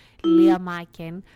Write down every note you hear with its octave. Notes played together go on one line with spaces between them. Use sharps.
E4